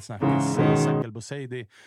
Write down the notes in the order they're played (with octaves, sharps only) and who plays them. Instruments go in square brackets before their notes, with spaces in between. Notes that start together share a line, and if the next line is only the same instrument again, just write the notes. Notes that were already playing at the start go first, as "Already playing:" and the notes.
[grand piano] G#2 E3 G#3 [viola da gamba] C#3
[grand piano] B2 G#3 C#4 [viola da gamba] D#3